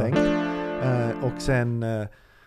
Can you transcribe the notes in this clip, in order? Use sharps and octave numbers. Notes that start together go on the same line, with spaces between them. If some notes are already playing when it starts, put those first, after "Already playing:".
F3 A3 D4